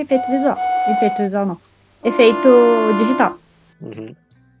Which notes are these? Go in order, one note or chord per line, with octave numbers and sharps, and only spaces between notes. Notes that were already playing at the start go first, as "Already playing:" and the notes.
F#5
F#5
D4 E4 F4